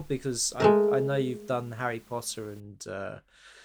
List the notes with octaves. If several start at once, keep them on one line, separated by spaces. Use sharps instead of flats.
G#3 A3 A#4